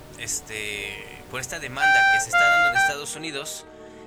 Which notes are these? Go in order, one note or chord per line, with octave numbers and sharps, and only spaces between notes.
G5
F5
G5